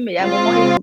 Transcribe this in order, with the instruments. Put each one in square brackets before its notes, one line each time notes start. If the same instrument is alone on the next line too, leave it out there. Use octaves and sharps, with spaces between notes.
[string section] C#3 G#3 C4 F4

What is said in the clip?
mais à un moment, il faut